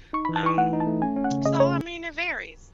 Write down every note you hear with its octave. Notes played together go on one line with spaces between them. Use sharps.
D#4 C#6
B5
E3
A5
E3 C#6
A3 F#5
D#4
A5
A3
C#4 G#5
C#4
F#5
C#3
C#3 D#5
C#4 C#5